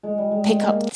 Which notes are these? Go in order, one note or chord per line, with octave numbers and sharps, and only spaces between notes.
G#3
G3
G#3
G#3
A#3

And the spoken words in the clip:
pick up the